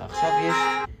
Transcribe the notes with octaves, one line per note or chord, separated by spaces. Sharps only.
C4 G#4
C4 A#4 A#5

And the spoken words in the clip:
עכשיו יש